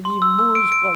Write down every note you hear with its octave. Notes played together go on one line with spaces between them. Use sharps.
C6
E6
E6
D7
D7